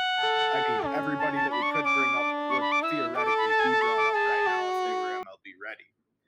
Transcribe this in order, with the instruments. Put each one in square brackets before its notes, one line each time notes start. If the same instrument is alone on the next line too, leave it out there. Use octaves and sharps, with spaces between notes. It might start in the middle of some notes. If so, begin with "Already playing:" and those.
Already playing: [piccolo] F#5
[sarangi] A4
C#4
[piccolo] A5
A5
[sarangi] D4 [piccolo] B5
[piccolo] C#6
D6
[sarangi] C#4 [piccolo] D6
[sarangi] D4
[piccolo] C#6
B5
D6
[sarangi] E4 [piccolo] E6
[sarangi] A4 [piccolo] D6
[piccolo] D6
B5
A5
G#5
A5
C#6
D6
[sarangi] G#4 [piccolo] A5
[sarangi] F#4